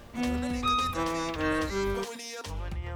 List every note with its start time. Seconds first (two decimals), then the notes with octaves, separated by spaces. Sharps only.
0.14 B3
0.63 D#6
0.95 E3
1.37 D#3
1.72 G3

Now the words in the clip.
And on a little bit of people that live but when you But when you